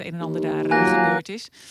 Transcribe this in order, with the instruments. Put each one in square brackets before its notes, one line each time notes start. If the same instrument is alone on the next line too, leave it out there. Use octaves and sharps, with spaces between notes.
[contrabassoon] D#2
[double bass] F3 F#3 [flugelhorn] A#3 [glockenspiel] G#5 F#6 A#6